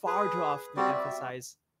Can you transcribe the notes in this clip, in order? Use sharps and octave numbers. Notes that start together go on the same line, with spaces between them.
G#4 B4
G3 C4 F#4 D5
E5